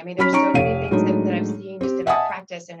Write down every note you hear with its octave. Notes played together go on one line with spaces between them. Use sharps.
F#3 C#4 B5 F6 B6
C#4 D#4 A#5 C#6 D7
F1 C#5 F5 D#7
A2 F#3 G#3 D4 D#4
C4 G4
D#5 E5 F#5 G#5 A5 D#6